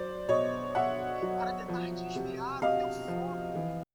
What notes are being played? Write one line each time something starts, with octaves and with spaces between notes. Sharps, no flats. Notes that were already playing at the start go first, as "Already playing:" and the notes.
Already playing: F#3 C5 D5
B2 C#5 D#5
B2 E5 F#5
F#3
F3
C3
C3 D#5 F5
F3
E3